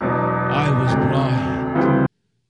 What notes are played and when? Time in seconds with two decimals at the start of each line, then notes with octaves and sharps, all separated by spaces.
0.01 E1 E2 B2 F#3
0.87 E1 D2 C3
1.75 D2 C#3 E3 G3 C4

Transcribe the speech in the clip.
I was blind,